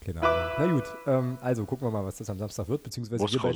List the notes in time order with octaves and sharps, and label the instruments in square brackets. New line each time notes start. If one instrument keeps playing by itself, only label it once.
[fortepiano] E4 B4 E5 D6